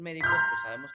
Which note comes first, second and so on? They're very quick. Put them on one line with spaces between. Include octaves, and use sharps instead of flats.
B6 G6 F6 C6 A#5